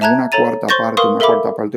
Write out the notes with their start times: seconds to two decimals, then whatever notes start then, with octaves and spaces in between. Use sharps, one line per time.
0.01 E5 A5 A#5 F#6 G#6
0.32 A4 C#5 A#5 A6 D#7
0.69 C5 C6 C#6 G6 A6 A#6
0.97 A#4 B4 F5 C6 C#6 D#6
1.20 A4 A#4 E5 F5 B5 D6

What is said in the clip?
una cuarta parte, una cuarta parte,